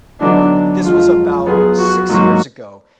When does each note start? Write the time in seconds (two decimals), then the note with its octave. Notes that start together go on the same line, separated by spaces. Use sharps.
0.20 D3 F#3 B3 D4 D#4
0.83 F2 F3 G#3 F4
1.46 F#3 B3 F4 G#4 B4
1.78 F#4
2.09 G#2 F#3 A#3 F#4